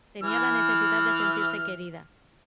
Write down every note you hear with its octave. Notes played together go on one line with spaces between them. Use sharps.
E3 F6